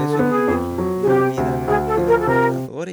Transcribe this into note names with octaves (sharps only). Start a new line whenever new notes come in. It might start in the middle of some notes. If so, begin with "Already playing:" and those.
Already playing: D3
A4
B3
G#4
F2
F#3
G#4
C3 G4
D2
D2 G#4
A4
F3
A#4
A4
C3 A#4